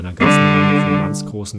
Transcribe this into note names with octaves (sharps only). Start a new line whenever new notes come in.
D3 G3